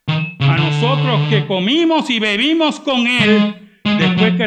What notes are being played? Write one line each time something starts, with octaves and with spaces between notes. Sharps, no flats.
D#3
C#3
D3
G#3
G#3
F#3
F#3